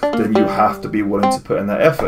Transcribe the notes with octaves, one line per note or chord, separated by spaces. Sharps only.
D4
A#3
G3
C4